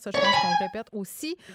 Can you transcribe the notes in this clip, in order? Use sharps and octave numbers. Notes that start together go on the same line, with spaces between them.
C#5
B5
G#5